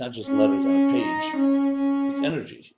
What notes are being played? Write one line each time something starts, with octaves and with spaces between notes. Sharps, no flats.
C#4
C#4
D#4
C#4
C#4